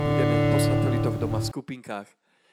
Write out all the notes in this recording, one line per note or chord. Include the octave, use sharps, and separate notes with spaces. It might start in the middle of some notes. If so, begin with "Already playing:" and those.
Already playing: A2 D3
G2
A2